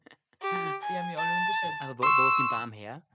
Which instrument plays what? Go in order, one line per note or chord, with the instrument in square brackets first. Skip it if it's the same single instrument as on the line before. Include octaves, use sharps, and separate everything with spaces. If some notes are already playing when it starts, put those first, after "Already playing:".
[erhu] G4
G#5
A5
[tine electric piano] C6 C#6 [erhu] E6